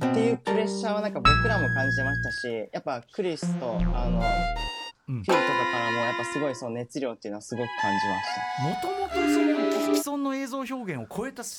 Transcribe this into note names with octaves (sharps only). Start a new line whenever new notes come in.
B2 C4
G3 A#4 A5
A#1 E6 G#6
F3
D#1
F5
A#5
C4 F4 A4 B4 B5 A#6
G#5 B5
A5
F#5
D4 G4 G#4 F5
E4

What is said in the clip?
っていうプレッシャーはなんか僕らも感じてましたし、やっぱクリスと、あの、うん。フィルとかからもやっぱすごいその熱量っていうのはすごく感じました。もともとその既存の映像表現を超えた